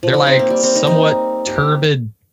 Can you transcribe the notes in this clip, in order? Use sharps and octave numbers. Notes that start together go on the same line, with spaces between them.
F3
D#4
C4
A#3
G3
C4
D#4
D#4
G4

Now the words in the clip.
They're like somewhat turbid